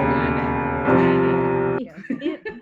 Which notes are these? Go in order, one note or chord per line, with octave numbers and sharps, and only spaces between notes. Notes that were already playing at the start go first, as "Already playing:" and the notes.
Already playing: E1 D#2 C#3
C2 C3 F3